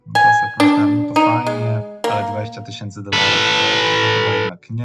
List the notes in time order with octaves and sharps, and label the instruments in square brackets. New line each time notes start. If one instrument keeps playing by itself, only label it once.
[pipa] G#5
D4
D#4
G#3
A#3
[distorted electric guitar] A4 B4